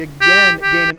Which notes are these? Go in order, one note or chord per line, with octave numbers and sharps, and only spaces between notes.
G4
G4